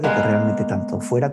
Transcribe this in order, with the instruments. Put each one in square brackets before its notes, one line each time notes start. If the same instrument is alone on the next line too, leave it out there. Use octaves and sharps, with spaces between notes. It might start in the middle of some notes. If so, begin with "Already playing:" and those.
[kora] G#3 A#3 B3